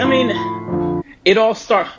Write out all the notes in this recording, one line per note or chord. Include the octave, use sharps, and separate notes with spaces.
A2 F3 C6
B5
F2 D3 F3